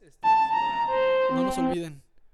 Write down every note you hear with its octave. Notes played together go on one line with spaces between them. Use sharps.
A5
A#5
C5
C4